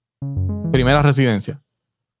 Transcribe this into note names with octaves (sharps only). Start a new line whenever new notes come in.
C#3
F#2
G#3
E3
G1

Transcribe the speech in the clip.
Primeras residencias.